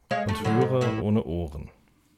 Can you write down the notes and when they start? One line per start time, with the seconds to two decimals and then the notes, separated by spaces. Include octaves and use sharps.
0.11 G#3 C#5 F5
0.29 A3
0.45 A2 D3 F#3
0.61 G#2
0.81 A2 E4